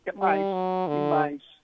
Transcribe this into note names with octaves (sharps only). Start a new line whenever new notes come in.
G3
F#3
D3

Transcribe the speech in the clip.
quer mais, e mais,